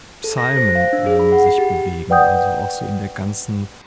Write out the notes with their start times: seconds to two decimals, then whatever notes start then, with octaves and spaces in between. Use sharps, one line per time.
0.24 A4
0.38 A#6
0.57 C5
0.75 F5
0.93 D4
1.06 G#4
1.19 B5
1.32 F#5
1.46 C7
1.58 G4
2.10 B4 D5 F#5 G5 D#6 G6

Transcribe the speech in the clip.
Psalmen ähm, sich bewegen. Also auch so in der ganzen